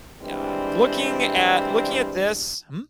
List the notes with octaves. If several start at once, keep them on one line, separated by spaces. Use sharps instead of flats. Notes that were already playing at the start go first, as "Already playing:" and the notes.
E3 G3 G#3 C4 D4